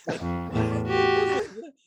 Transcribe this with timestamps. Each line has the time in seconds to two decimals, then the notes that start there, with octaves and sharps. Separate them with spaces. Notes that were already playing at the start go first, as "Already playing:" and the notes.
0.20 F2
0.52 E2 A2
0.87 F#4 G4